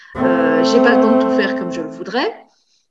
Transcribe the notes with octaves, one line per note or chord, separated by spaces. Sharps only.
A3 C4